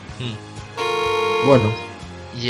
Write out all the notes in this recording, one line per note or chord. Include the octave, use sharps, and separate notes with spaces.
F4 A4 A#4 C#6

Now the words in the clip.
Mm. Bueno, Y